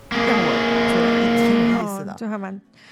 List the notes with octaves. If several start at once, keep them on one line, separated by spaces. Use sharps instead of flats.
A#3 G#4